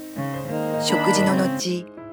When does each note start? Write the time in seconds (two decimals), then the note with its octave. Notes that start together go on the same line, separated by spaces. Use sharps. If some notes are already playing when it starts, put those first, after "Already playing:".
0.16 C#3
0.48 D#3 A#3
0.90 D4 B5
1.27 C#3 C4